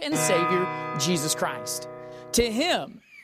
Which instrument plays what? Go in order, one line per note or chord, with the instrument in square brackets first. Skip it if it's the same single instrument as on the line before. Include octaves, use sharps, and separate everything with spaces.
[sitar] B2 D#3